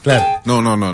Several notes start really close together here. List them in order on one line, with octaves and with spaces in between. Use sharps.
G#4 G5 A5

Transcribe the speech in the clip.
Claro. No, no, no.